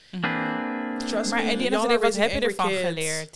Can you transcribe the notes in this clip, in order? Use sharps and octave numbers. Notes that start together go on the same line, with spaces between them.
A#3 C4 D4 G#4 B4